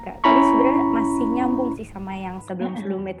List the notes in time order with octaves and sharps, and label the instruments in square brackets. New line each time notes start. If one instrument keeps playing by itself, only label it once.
[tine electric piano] C#4 E4 A#5 B5 C#6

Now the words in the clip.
kak. Tadi sebenarnya masih nyambung sih sama yang sebelum-sebelumnya